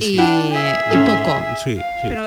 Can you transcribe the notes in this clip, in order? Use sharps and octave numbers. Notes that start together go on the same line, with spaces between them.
D4 E4 F#5 G5
G#4 E5
C#4 A4
F5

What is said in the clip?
sí. y, y No, poco. Sí, sí. Pero